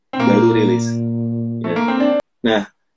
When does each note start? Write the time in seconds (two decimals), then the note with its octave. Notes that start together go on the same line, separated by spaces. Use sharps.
0.13 C4
0.19 A#2 A#3
1.64 A3
1.76 A#3
1.88 C4
2.00 D4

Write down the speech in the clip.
baru rilis. Ya. Nah,